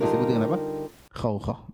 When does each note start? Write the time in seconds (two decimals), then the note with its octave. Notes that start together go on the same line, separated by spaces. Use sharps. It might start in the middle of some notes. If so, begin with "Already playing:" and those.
0.01 D3 G3 D#4 F4 G4 A#4